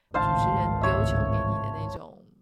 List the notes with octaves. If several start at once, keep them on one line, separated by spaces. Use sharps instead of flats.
G#1 C#2 A2 C5 F5 A5
C#5 E5